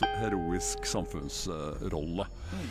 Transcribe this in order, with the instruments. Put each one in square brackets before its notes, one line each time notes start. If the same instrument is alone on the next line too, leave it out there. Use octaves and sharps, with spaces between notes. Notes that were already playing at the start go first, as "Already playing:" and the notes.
[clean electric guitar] G#4 G5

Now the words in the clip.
heroisk samfunnsrolle.